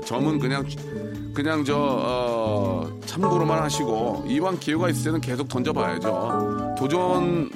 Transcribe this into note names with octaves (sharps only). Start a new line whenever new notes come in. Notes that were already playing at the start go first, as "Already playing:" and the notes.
Already playing: A4
D3 G#3 C#4
A2 G#3 D4
C#3 G#3 B3 D4
G#2 G#3 B3
D3 A3 D4 A4 C#5
A4 C#5
A4 C#5
C#3 G#3 D4
B2 A3 D4
A2 F#3 B3
A4 C#5
C#5 E5
A2 G#3 B3 D4 D5 F#5
D3 A3 C#4